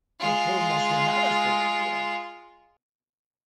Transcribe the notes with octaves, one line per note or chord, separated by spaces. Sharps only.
G#3 F4